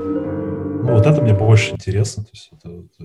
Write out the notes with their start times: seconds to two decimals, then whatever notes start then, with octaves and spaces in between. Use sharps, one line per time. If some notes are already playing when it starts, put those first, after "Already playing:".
Already playing: G2 A#4
0.08 D#3
0.16 C5
0.24 G1
0.39 G1
0.55 G2
0.71 D#3
0.87 F2 A#4 D5
1.04 D3
1.19 G3
1.36 G1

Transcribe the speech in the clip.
ну вот это мне больше интересно, то есть это,